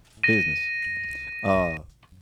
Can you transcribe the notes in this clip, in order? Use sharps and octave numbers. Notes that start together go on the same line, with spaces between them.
A#6 D#7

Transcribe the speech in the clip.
business. Uh,